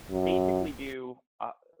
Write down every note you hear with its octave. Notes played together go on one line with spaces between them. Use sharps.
F#2